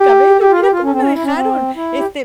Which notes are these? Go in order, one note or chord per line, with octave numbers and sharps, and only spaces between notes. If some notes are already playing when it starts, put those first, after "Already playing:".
Already playing: G4
G4
F4
G4
F4
C#4
C4
C#4
E4
C#4
C4
E4
G4